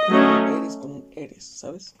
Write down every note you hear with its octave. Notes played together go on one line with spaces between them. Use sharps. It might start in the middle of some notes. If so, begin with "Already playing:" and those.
Already playing: D#5
F#3 A3 C#4